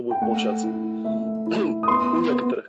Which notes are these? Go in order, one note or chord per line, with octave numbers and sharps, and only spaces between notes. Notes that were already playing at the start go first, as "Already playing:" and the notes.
G5
A3 F#5
E4
A3 E5
E4
D#6
B3 C6
B3